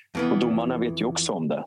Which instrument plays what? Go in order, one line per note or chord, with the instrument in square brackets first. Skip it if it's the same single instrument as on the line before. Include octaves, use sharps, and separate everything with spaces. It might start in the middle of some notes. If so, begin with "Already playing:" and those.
[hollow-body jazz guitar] F2 E3 B3